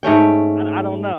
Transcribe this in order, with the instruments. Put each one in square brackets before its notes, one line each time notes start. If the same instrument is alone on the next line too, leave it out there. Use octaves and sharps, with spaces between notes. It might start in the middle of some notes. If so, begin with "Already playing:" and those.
[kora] G#2 A3 C#4 G5